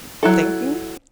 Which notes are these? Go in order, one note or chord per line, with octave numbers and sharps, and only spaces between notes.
F#3 E4 A4